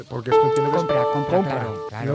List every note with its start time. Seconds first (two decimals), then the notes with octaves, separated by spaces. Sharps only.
0.32 A4
0.89 D5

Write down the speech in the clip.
porque esto entiendo que Compra, es compra, claro, claro.